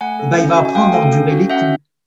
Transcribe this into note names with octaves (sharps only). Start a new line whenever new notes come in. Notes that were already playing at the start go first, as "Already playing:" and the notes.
A3 F#5 G#5
A4
C#4
F#4
G#5
A3 F5 G5
A4
C#4
F#4
C#4 E5 F#5